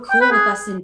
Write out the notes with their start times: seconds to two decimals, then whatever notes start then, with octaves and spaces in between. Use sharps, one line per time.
0.11 G5
0.21 B4
0.32 G#4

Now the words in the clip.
cool with us in,